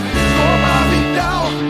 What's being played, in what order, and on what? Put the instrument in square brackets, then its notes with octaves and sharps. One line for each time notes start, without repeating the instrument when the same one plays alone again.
[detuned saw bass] C#2 [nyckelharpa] C#5 E5